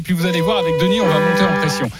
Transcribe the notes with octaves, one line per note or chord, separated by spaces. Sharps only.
B4
G3 G#5